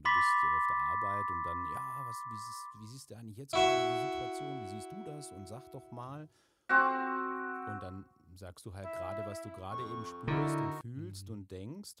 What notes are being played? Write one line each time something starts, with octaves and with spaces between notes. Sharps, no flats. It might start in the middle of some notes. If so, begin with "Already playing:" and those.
B5 C6 D6 A6 B6
E4 F#4 E5
C4 F#4
E4 E5
F2 C#6
D3 D#4 E4 F#4 A#4